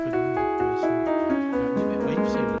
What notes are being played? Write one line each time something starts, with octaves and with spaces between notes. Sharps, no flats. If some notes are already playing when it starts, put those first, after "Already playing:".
Already playing: E4
F#4
G#4
F#4
E4
D#4
C#4
B3
G#3
A#3
G#3
A#3